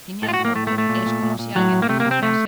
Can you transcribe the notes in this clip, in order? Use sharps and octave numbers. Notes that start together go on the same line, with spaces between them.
A2 A4
F4
F#4
A2
A#3
A2 A3
A3
A2
A3
A#2
A#2
A#2
A#2
A2 F#3
A2
A#3
C3 A3
A#3
C3
C4
C3 A3